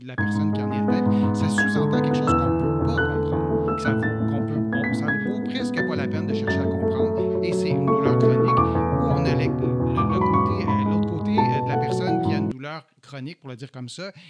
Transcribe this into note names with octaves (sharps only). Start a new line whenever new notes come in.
G#2 G#6
G#2
G#3
G#3
B3
G#2
G#2
G#2
G#3 G#6
D3
B3
B3
E2 E6
E2
D3
E2
D3 F#6
A3
E2
A3
A3 E6
A2 F#6
A2 A6
A2
A2
A2
B3 G#6
B6
A2
G#3 G#6
B3
B3
B3
F#3 A6
G#2
G#2
A3
F#2 A6
A3
A3
A3
F#3
F#3
F#3
C#3
A3 C#6
B2
A3
A3
C#6
E2 D6
E2
C#3
C#3
B2
B2
B2
E2
G#2 D6
C#6
F#3
B5
G#2 C#6
G#2
G#2 B5
G#3
G#2
G#3
B2 A5
B2
A3 F#5
F#3
E3 F#5
G#2